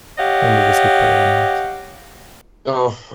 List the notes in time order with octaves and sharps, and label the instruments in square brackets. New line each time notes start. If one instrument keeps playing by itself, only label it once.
[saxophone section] G4 C#5 D#5 F5 F#5